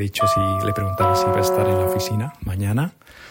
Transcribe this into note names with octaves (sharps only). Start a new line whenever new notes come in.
E5 D6
F#3 F5 B5 E6